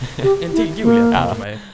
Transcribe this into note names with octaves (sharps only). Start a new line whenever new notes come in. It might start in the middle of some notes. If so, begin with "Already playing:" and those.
G4
E4
A#3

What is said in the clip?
En till Goliat, Ja. tänker mig.